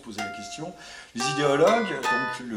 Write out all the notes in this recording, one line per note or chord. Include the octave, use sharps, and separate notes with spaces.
F5
G4
B4 C6
B4 D#5 A5